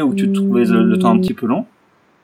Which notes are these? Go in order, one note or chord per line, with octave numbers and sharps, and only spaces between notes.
G3
F#3